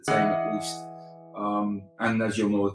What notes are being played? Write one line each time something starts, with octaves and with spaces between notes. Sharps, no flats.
E3 G#4 D#5 F#5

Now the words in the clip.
time at least. Um, and as you'll know,